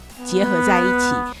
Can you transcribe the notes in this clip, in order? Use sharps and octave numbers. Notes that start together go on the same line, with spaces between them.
B3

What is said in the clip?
结合在一起，